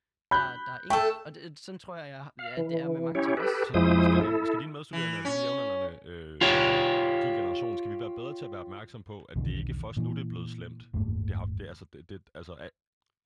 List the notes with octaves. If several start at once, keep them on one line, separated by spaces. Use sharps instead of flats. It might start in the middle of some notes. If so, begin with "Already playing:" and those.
B5 F#6 G6
A3 A4 G5
F5
E3
C#4 E4 G4 C#5
G4 A4 B4
F2 F3 G#3 E4 C5 D#6
E4 A4
E3
C#4
F4 G4 C#5
B1 E2 D3 D#3
A#2 E3
F#1 D#2 G#2 A3